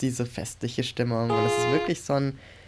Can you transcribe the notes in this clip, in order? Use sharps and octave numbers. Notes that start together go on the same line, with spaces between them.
F4 G#4